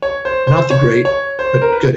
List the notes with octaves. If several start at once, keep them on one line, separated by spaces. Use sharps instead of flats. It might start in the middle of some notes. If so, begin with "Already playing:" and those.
C#5
C5
C5
C#5
C#5
C5
A#4
B4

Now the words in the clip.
Not the great, but good